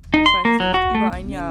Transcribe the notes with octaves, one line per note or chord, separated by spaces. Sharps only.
D#4
C6
A#3
F#3
F#4
A3